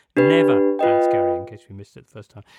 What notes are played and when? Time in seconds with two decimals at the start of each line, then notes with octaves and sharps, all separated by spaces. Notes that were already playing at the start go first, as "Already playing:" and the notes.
0.17 D4 G4 B4
0.79 F4 B4 D#5 G5